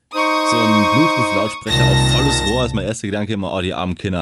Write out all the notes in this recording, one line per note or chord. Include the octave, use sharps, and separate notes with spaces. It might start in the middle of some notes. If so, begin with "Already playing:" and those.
D#4 C5 C#6 D#6
C2 A#2 D#3 A5 A#6